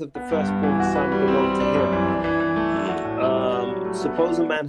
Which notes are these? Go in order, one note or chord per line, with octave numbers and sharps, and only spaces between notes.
B3
G2
G2
E3
F#4
B4
G3
C4
G3
D4
F#2
E3
D4
E3
E3
A3
D4
F#4
A2
G3
D4
F#4
F#3
A3
B3
D4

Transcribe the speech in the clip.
of the firstborn son belong to him. Um, suppose a man